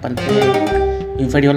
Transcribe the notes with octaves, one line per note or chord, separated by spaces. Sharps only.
F3
G#3
G4
D#4
G4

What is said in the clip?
parte inferior